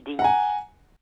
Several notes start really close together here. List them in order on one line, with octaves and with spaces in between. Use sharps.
F#5 A#5 G#5